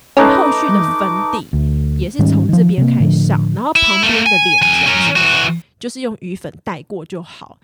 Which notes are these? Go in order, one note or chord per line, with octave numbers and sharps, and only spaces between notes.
A3 C#4 D#4 B4 D6
D2
G#2 D#3 G3 C#4
D#3 F3
C3 A#3
A2 D3 F3
E4
A3 A#3
G#5
F2 G#5
C#4 A#4
E3 F#4